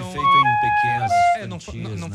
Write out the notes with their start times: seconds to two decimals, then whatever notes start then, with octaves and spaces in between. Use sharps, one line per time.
0.18 C6
0.23 C#6
0.44 G#5
1.00 G5
1.09 F5